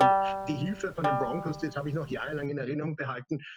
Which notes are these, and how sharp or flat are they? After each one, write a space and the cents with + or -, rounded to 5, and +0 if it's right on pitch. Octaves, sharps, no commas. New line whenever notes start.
G3 -15
G3 +20